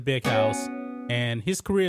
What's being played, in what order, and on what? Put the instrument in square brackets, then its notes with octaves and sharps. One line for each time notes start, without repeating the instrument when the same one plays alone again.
[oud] B3 C#4 F#4